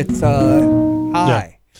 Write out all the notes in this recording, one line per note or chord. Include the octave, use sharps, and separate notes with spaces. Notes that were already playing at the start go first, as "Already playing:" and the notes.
Already playing: F#3
B3
A#2
D#4
A#2